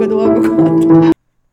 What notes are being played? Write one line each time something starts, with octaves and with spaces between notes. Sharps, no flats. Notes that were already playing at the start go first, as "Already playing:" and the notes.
Already playing: A3 G4
E4
E3
E3